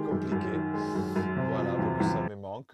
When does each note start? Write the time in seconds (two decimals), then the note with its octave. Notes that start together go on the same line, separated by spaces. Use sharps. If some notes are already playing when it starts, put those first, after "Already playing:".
Already playing: D#3 G#3 G4
0.11 F#2
0.32 F#2
0.52 D#3
0.74 G#3
0.95 F#2
1.16 F#2
1.36 C3
1.58 F3
1.79 E2
2.00 E2